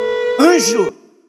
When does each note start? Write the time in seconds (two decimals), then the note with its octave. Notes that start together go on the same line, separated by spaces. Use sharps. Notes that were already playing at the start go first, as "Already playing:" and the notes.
Already playing: A3 B4
0.47 A#4